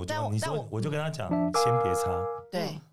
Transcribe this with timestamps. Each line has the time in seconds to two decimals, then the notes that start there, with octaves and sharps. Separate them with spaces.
1.30 F3 D4 E5
1.54 A#4 F5 G#5 D6 E6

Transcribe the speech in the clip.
我就你但我我说，我就跟他讲，先别插。对，